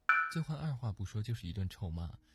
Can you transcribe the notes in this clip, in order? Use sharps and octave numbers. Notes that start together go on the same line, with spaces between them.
E6 F#6 G6 A6 D7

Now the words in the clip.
醉汉二话不说就是一顿臭骂，